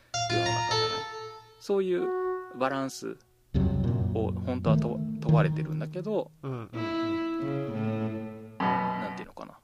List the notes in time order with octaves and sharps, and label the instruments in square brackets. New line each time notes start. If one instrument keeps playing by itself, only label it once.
[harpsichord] F5
F4
A#5
A4
[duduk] F#4
[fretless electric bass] C2 F2 C3 F#3
F#2 A#2
D#3 A3
D#3
[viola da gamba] E4
C#3
A2
[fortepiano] F#2 B2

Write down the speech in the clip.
世の中じゃない、そういうバランスを本当はと問われてるんだけどうんうんうん。なんていうのかな。